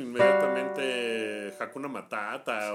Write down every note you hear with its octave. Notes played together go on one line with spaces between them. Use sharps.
G3 F#4 F5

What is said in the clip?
inmediatamente Hakuna Matata